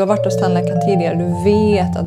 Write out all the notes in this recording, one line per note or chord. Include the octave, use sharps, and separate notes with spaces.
A#2 D5
C#5
F3 A4
A4
E3
D5
E3
F5
F3 G5
G2
F2 A5
F3 A5
F3 G5